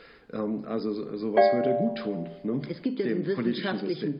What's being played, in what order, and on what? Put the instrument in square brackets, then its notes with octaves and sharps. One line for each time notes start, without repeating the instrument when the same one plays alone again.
[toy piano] G4 D5 F5 G5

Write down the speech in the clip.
Also so- sowas würde gut tun. Ne? Es gibt ja den wissenschaftlichen.